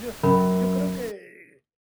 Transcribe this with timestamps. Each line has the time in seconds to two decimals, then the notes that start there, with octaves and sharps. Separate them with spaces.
0.23 F#2 C#4 A#4 B5